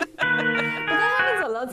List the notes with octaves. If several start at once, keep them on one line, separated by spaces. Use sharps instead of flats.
D#3 A#3 B4
A#4
G#4
F#4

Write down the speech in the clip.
But that happens a lot.